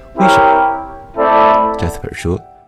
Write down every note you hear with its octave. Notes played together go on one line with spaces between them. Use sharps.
C4 E4 G4 A#4 C#5
A3 C4 E4 A4 D5